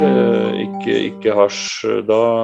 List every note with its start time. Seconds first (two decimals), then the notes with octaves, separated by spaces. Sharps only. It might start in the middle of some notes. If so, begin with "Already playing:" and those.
Already playing: G3 G5
0.17 D#5
0.45 C6
0.74 G5
1.01 A#4
1.30 D5